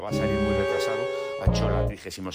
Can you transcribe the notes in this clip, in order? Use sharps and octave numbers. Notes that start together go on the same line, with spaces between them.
C#2 G#2 C#3 G3 G4 C#5
G#4 B4 A5
A#1 A2 D3 F3 G#3